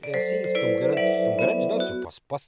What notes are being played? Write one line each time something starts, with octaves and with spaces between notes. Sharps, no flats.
D5
F#3 A4 C5
C5
E4 B4 D5
E5
F#3 D5 F#5
B3
F#4